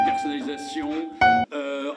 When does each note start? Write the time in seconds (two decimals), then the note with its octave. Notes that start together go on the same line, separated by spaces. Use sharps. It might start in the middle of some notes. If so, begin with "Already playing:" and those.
Already playing: G5
1.21 F#5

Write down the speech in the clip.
personnalisations, euh,